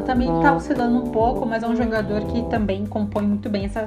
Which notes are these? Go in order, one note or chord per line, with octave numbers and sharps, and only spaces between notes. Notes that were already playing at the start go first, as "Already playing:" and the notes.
Already playing: G2 D3
E3
D2 D3
G3
A3
E2 C3 E3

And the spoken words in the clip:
Também está oscilando um pouco, mas é um jogador que também compõe muito bem essa